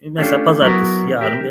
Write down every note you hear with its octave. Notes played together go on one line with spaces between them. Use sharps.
A3 C#4 D4 F4 G4 A4
F#3 B3 E4 A#4
G4 A#4 E5